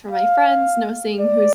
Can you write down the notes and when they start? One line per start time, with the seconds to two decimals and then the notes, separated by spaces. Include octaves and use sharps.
0.11 F5
1.21 D5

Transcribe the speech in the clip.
for my friends, no seeing who's